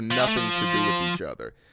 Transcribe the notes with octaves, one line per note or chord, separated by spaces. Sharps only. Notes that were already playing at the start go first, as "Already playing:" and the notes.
F3
G#3
A3
F3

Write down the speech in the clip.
nothing to do with each other.